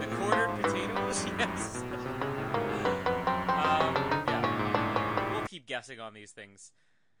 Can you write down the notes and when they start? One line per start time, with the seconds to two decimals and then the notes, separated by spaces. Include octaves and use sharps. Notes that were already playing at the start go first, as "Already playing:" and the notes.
Already playing: A2 G#3 C4
0.12 A#2
0.32 A2 F3
0.48 G#2
0.64 G2 E3
0.79 G2
0.95 G2 G3
1.17 F2
1.38 F#2
1.59 A2
1.75 B2
1.91 B2
2.06 C3
2.21 C#3 G#3
2.38 A2
2.49 A2
2.54 G#2 A#3
2.69 G#2
2.85 F#2 B3
3.06 F2 B3
3.27 F#2 C4
3.48 F2 C4
3.64 F#2 C4
3.80 C3 C#4
3.95 C#3 D4
4.11 D3 D#4
4.27 A#2 D4
4.43 G#2 C#4
4.59 G#2
4.74 A2 D4
4.96 C#4
5.17 G3